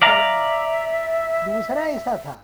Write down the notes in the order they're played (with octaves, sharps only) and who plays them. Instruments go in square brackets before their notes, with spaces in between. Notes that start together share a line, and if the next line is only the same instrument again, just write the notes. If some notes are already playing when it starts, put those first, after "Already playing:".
[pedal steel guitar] D5 F5 A#5 [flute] E5